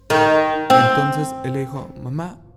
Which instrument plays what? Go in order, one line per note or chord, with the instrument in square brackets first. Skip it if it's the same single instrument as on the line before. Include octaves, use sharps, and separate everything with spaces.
[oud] D#3
C4